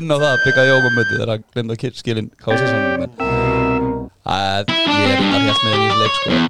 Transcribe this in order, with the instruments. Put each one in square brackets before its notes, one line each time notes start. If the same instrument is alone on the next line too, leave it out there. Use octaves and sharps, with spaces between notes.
[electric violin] G6
[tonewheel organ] C4 C#5 D5 [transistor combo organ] G4
[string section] C2 B2 [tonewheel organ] C4 [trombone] A#4 [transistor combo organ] E5
[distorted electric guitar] E4
D4
C4
G2
C#4
C#5
G4
D5
C#5
E2